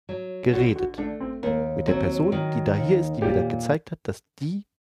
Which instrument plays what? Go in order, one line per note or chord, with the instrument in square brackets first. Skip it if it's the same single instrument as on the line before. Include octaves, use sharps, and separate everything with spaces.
[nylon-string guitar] F#3
[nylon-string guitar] D3 [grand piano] F#4
[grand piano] F#4
[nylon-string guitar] A3 [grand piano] D4
[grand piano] C4
[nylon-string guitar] D#2 [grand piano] A#3
[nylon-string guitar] F#3 [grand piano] C4
[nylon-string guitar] D#3
D#2
[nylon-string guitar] A#2 [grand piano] G4